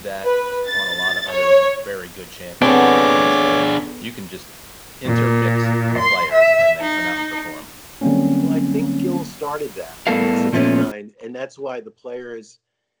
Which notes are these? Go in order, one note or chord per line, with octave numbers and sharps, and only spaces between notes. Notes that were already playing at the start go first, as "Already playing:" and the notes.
B4
A6
C#5
B3 C4 D4 G#4 A4 C#5 D6
A#2
C6
E5
D#4
D3 F#3 G3 A#3 C4 C#4
A2 G3 B3 A4 A#4 F5
A#2 F3 A3 B3 C#4